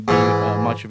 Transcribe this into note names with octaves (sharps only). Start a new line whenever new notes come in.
G#2 E3